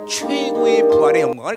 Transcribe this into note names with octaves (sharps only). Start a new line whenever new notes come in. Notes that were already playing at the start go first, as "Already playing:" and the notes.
Already playing: G#3 D#4 G#4
D#3 G3 A#3 D4
D#3 G3 D4 G#4
G3 D4 F4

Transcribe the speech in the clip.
최고의 부활의 영광을